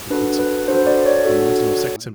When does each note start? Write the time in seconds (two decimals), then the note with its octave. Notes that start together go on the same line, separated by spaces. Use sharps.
0.10 D4 F#4 A4 B4
0.39 B4
0.68 D4 F#4 A4 C5
0.87 D5
1.06 C#5
1.25 D4 F#4 A4